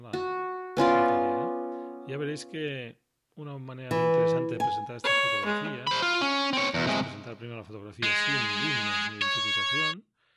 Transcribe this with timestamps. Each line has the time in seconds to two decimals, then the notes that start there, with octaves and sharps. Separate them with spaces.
0.13 F#4
0.77 B3 C#4 F4 D5
3.91 E3
4.60 G#5
5.04 C#5
5.45 G#3
5.87 C5 B5
6.02 F4
6.21 C#4
6.53 C4 C#5
6.74 E2
6.87 C3 G#3
8.03 G#3
9.22 C#5